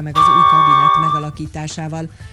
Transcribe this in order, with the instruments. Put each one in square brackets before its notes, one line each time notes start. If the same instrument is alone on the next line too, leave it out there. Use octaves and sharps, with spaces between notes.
[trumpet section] G3 C#6 [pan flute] D6